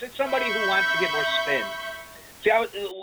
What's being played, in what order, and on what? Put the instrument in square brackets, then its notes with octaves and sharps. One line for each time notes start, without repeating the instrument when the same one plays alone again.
[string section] E5 B5 C#6 G6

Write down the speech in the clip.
It's somebody who wants to get more spins. See, I was,